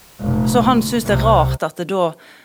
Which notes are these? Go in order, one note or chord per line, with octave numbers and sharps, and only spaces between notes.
F1 A#2
D2
C2 C3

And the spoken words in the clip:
Så han syns det er rart at det da